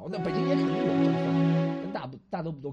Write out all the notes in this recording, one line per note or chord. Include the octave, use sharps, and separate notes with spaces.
E3 C#4 F#4